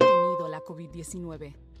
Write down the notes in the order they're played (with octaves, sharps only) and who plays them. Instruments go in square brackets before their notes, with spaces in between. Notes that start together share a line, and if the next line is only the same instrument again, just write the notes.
[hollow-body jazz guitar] C5